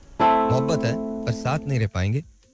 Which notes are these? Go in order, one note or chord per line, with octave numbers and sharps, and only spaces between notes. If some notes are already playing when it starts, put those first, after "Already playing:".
A3 C4 E4 A4